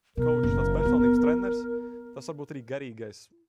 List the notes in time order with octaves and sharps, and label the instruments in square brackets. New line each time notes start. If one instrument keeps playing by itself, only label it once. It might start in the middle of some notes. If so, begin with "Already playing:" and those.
[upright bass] B2 [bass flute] A#4
[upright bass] F#1
B3